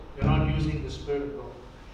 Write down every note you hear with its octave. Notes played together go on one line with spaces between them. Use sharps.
G1 C#2 G#2